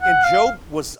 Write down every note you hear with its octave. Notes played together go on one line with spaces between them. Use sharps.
F#5
F5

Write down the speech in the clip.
and Job was